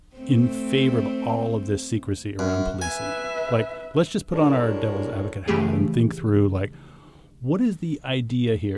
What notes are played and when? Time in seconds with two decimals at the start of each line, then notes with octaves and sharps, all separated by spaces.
0.16 A3 C4
2.39 F#2
2.82 B4 E5 G#5
4.33 F#2 A2 G#3 D4 A#4 C#5
5.48 C#3 E3 F3 A3 G4 G#4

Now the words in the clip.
in favor of all of this secrecy around policing? Like, let's just put on our devil's advocate hat and think through like, what is the idea here?